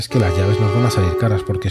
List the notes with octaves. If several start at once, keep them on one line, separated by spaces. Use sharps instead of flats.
D4 F#4 G#4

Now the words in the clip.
es que las llaves nos van a salir caras porque